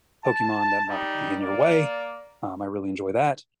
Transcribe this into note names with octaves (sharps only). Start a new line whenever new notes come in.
A5
G3 D#4
A#3 D5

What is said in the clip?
Pokemon that might be in your way. Um, I really enjoy that.